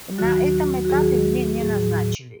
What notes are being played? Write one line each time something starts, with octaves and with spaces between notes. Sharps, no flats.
D#2 D#3 F#3 F#4
F#4
D#2 D#3 F#3 G#4
A2 F#3 G#4